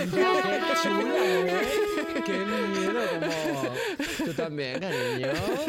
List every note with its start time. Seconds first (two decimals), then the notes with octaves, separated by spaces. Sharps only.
0.16 F#4
0.61 E4
1.05 F#4
1.51 G#4
1.96 E4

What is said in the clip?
¡Qué chula, eh! ¡Qué miedo! Como... Tú también, cariño.